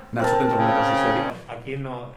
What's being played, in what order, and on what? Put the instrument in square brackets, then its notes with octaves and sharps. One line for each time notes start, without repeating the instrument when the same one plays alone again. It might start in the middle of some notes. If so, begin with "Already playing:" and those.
[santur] C4 A#4 A5
[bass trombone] C#3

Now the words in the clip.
Nacho, tens alguna apreciació a dir? Jo aquí no,